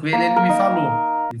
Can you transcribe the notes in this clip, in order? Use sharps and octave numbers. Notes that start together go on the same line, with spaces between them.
A#3
A#4
D#4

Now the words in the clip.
com ele, ele me falou, ele